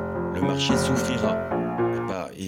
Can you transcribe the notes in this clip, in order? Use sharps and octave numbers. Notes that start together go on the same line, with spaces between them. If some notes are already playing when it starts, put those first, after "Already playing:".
Already playing: F1
F2
C#3
F1
F1
A3
A#1
A#2